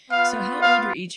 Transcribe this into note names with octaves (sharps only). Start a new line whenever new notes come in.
B3 F4 F5
F5